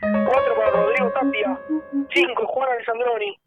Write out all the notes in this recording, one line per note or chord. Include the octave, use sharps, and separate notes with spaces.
G#3 D#5
C#5
C5
C#5
C5
F3 C#5
G3
C#4
C4
D#4
C#4
F4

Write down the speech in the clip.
4 para Rodrigo Tapia. 5, Juan Alessandroni.